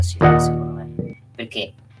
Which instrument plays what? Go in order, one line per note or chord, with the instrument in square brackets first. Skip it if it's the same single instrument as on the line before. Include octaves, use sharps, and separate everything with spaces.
[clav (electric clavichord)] D#2 A#2 D#5 F#5